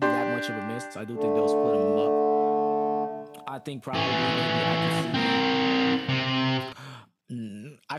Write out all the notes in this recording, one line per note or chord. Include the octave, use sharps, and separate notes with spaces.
D4 G4 C6
D3 A3
E3 C#4
C4 A#4
C3